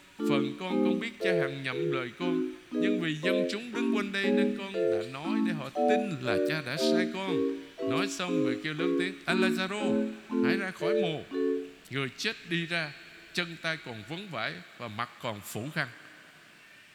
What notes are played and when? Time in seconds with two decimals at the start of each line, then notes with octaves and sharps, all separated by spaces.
0.19 A3 D4 F4 A4
0.70 G#3 B3 D#4 G4 C5
1.20 F4 A4 C5 E5
1.71 F4 G#4 B4
2.21 C4 D#4 F#4
2.72 B3 D#4 G#4 B4 D#5
3.23 C4 F4 A4 C5 D#5
3.73 A#3 C#4 E4 G4
4.23 G#3 B3 D#4 G#4 C#5
4.74 F4 A4 C5 E5
5.25 A3 C#4 E4
5.75 B3 E4 A4 D5 F#5
6.25 D4 F#4 A#4 D5
6.77 A#3 D#4 G4 C5 E5
7.27 C#4 E4 G4 A#4
7.78 C#4 E4 G4 B4 E5
8.28 C4 D#4 G#4 C5
8.78 C#4 F4 G#4 B4
9.29 A#3 D4 F#4
9.79 A3 C4 E4 G#4 C#5
10.29 A3 C4 F4 A4
10.80 F4 A4 D5
11.31 C#4 F#4 A4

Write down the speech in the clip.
Phần con con biết Cha hằng nhậm lời con, nhưng vì dân chúng đứng quanh đây nên con đã nói để họ tin là Cha đã sai con. Nói xong người kêu lớn tiếng, Anh Lazaro, hãy ra khỏi mồ. Người chết đi ra, chân tay còn vấn vải và mặt còn phủ khăn.